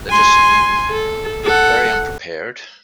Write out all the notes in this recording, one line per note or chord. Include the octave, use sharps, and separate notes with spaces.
G#5 C6
A4
A4 F#5